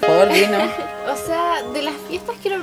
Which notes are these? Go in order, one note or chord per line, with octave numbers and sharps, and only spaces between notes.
G#4 D#5 F5